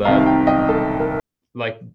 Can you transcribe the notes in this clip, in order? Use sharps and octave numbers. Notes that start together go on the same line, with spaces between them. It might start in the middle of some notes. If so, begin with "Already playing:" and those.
C2 C3 D#3 F5 A5
G5 A#5
D#5 G5
A4
A#4